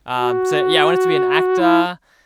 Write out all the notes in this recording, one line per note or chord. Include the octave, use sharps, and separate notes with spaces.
F#4
E4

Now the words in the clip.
Um, so yeah, I wanted to be an actor.